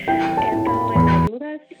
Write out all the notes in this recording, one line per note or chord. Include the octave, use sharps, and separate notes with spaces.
E4 G5
A5
E4
B5
E2 B5